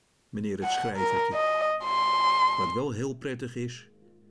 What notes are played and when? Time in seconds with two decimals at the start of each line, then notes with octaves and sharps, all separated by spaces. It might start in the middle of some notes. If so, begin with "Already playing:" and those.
0.63 F#5
0.97 A#4
1.33 D#5
1.84 C6